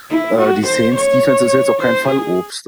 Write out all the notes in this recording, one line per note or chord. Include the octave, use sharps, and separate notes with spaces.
E4
F#4
C5
C#5
C5
G#4